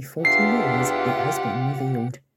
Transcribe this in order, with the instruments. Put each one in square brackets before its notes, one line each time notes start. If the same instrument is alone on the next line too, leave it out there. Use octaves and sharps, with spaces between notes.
[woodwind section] E2 D4 E5 [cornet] F4 [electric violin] G4 F#5 [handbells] C7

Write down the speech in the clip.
40 years, it has been revealed